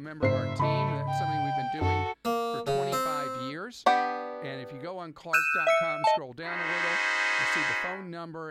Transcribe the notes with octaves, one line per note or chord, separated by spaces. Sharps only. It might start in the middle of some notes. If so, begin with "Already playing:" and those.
F#1 G#2 C5 E5 C7
C#3 A3 D#5 B5
G5
F#2 F#4 A4
A#3
C#3
C4
B3 D4 G4 F#5
E6 F#6 G6 D#7 E7
E5 E6 C#7
D#5 A5
C#4 D#4 F#4 G#4 C5 B5